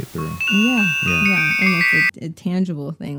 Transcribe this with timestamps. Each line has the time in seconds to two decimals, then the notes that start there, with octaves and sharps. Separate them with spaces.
0.18 C#6
0.41 E7
0.47 F#6 F7
0.77 G6 E7
1.07 D#6 D#7
1.26 C#7
1.36 G6 D7
1.51 C#7
1.62 C7
1.66 D6 C#7
1.81 B6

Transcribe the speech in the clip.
it through. Yeah. Yeah. Yeah. And it's a, a tangible thing.